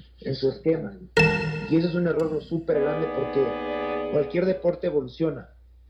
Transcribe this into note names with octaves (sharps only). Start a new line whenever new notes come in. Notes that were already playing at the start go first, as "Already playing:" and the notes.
A#4 A5
D#2 B3 G#4 D5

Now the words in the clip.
en su esquema. Y eso es un error súper grande porque cualquier deporte evoluciona.